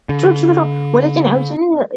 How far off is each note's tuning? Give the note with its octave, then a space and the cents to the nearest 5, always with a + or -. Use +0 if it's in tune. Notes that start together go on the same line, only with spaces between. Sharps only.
D3 -45